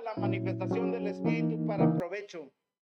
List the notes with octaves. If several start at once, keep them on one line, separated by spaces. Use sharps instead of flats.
A#2 F#3 C#4 E4
F#3 C#4 G#4
E3 A#3 D#4
C#3 E3 A#3 D#4